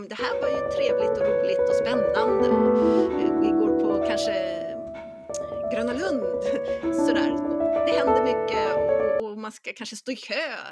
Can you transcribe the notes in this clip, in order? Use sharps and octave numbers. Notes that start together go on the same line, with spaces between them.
B4
C#5
D5
D5
D5
C#5
B4
A4
B4
C#5
B4
B4
C#5
B4
D5
B4
A4
G4
B3
A3
B3
E4
F#4
E4
D4
E4
E4
F#4
B4
D5
E5
D5
E5
D5
D5
D5
E5
D5
D5
C#5
B4
B4
C#5
C#5
E4
D4
D4
E4
D5
E5
D5
B4
A4
A4
D5
D5
C#5
D5